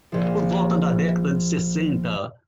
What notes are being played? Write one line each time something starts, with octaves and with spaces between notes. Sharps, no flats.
A#1 F3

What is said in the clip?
por volta da década de 60,